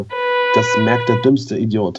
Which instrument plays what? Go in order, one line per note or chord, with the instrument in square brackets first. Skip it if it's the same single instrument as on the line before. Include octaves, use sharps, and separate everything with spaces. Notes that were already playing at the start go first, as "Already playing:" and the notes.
[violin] B4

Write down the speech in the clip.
äh, das merkt der dümmste Idiot.